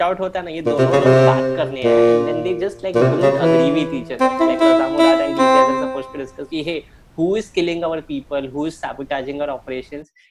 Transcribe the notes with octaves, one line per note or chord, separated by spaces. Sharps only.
A#2
C3
C#3
C3
A#2
A#2
C3
C#3
E3
C4
E4
E4
E4
C4